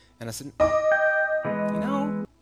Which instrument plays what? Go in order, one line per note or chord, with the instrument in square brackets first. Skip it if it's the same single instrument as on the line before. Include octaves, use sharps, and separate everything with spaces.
[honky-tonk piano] D#5 D6
[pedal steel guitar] G5
E3 G#3 B3